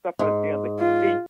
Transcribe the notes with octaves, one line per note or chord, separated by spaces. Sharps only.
G#2
F4